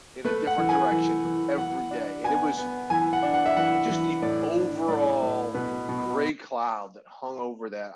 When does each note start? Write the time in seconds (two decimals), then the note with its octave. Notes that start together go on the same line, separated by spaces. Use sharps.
0.25 A3 B4
0.47 F#5
0.58 E3
0.69 G#5
0.92 E3
1.25 E3
1.57 E3 F#5
1.91 D4
2.24 B3 G#5
2.58 B3
2.90 E3 G#5
3.13 F#5
3.23 D4
3.34 F#5
3.46 E5
3.56 E3 F#5
3.90 E3
4.22 A2 D5
4.56 D4
4.88 A2 D5
5.22 A2
5.55 B2 B4
5.89 B2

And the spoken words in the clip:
in a different direction every day, and it was just the overall gray cloud that hung over that.